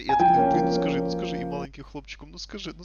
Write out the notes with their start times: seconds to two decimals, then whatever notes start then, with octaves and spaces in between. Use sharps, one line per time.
0.09 G#5
0.19 F3 G5
0.36 A#3 C#4
0.54 F3
0.71 A#3 C#4